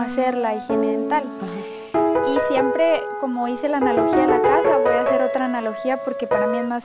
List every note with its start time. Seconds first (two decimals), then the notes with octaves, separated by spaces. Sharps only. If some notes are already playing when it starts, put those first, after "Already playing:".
Already playing: B3
0.69 A3 C#4
1.94 E4 G#4
2.15 G#4 B4
2.36 B4 D#5
2.56 G#4 B4
3.81 G#4 B4
3.97 E4 G#4
4.13 D#4 F#4
4.28 F#4 A4
4.44 G#4 B4
4.65 A4 C#5
4.85 B4 D#5
5.06 C#5 E5
6.31 B4 D#5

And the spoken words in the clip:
hacer la higiene dental. Y siempre, como hice la analogía de la casa, voy a hacer otra analogía porque para mí es más